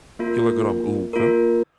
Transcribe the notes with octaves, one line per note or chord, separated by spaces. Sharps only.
A#3 F4 A#4
A#3 F4 A#4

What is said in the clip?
килограмм лука